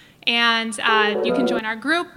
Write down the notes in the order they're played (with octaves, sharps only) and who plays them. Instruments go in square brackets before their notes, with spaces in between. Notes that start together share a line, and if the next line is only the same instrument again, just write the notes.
[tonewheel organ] G#4 A4
F#4 A4 B4 C#5 D5
F#3 B3 B4 D#5 F5
B3 F4 F#4 C#5